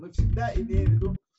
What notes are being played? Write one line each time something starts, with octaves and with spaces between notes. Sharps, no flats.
G1 A2
D2 A#2
A3 A#3
F2 D4
A2
F1 F#3